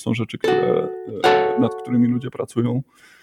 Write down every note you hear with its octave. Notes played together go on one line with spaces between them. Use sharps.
F#4 A4
F#4 A4 C#5 F5 F#5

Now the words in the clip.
są rzeczy, które, nad którymi ludzie pracują.